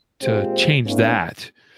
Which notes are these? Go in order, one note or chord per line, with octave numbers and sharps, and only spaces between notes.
A#2 G#3 C4 F4 G4 C5
A3 B3 C#4 D#4 F4